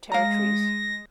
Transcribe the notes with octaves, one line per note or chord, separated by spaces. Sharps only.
G#3 F5 A#5 A#6